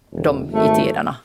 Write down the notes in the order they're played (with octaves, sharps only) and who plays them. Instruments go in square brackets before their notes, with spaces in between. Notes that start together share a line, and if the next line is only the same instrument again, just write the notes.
[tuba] E1
[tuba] G#1 [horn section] A3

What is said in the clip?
de i tiderna